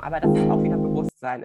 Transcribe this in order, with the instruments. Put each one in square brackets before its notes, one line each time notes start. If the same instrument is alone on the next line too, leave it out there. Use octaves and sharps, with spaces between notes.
[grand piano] D#3 G#3 C4 F4